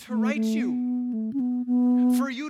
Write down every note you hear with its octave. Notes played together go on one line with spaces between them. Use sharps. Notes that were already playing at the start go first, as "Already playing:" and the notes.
A3
A3
B3
A3
C#4
B3
B3